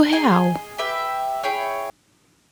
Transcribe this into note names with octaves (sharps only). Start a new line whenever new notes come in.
G#4 D#5 G#5
G4 B4 E5 G5
E4 G#4 C#5 G5